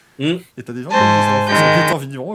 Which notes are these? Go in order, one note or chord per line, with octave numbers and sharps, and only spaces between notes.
G#2 C5 G#5 A5
D#3 G#3 G6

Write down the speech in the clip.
Mm. Et t'as des gens quand même qui sont à fond sur Gaëtan Vigneron.